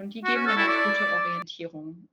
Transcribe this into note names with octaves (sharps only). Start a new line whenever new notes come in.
F#4
C#4
A4
E4
D5